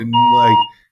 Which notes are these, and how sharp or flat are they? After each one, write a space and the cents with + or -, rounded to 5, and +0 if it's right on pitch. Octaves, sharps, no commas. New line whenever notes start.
A#5 +25